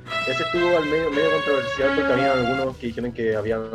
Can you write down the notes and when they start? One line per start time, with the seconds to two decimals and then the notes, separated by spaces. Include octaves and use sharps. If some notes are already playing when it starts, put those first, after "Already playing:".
0.11 E5
0.56 C5
1.14 C#5
1.79 C#4
2.18 F5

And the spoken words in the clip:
Ese estuvo al medio, medio controversial porque había algunos que dijeron que había